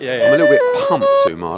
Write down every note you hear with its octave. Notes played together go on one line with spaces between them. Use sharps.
D5
D5
B4
C#5
C#5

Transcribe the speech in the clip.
Yeah, yeah. I'm a little bit pumped too, Mar.